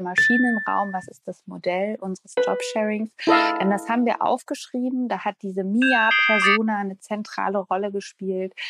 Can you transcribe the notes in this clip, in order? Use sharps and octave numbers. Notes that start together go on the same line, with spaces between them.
A6
B4
E4 A4 D#5 F5
G6 G#6 E7 F7
D#6 C7 D7 G7
D6 D#6 A6 B6 C#7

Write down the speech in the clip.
Maschinenraum, was ist das Modell unseres Jobsharings. Ähm, das haben wir aufgeschrieben, da hat diese Mia-Persona eine zentrale Rolle gespielt.